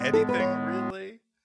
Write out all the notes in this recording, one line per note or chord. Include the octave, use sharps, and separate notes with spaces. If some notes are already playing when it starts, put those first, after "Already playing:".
Already playing: A2 G#3 B3
A4
B4
C#5